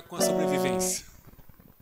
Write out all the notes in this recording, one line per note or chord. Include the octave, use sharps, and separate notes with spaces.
F#3 A#3 D5 E5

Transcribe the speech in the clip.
com a sobrevivência?